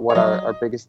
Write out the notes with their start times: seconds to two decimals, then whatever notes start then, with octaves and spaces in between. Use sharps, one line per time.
0.10 C#5
0.15 F#3 D#5